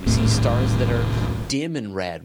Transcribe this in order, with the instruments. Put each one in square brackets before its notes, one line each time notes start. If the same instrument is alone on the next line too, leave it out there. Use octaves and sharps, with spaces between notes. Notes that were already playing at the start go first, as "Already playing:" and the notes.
[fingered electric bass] D#1 C2 A2 C3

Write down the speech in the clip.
We see stars that are dim and red.